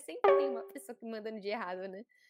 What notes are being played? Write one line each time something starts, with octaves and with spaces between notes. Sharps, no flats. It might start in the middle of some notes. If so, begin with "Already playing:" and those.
G4 C#5